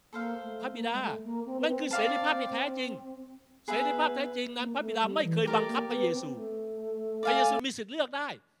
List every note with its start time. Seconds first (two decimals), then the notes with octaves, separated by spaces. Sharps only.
0.13 A#3 A4 C5 F5
0.42 A3
0.72 A#3
0.93 G#3
1.01 A3
1.24 A#3
1.46 C4
1.60 B3
1.68 C4
1.90 C4 D5 F5 A5
3.67 B3 G#4 B4 E5
4.57 A#3
4.79 A3
5.02 G3
5.23 E3
5.45 A3 G4 A#4 D5
5.67 A#3
5.89 B3
6.12 C4
6.34 A3
7.23 D5 F5 G#5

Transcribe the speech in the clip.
พระบิดานั่นคือเสรีภาพที่แท้จริงเสรีภาพแท้จริงนั้น พระบิดาไม่เคยบังคับพระเยซูพระเยซูมีสิทธิ์เลือกได้